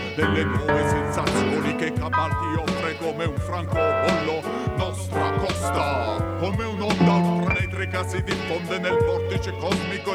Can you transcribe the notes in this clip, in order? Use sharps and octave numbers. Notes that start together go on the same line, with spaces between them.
G2 G#3 G4 F#6 G#6
C#2 D3 A4 D5 A#5 G#6
G2 G3 G#3 B3
B3 E7
B5 D#6 G6
G3 C5 E5
G#3 F#4
D3 A#3 G4
D4 A4 C#5 F5
E3 B3 C4 E4
F3
D7
A#4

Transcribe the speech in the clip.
Delle nuove sensazioni che Cabal ti offre come un francobollo Nostra costa Come un'onda ultrametrica si diffonde nel vortice cosmico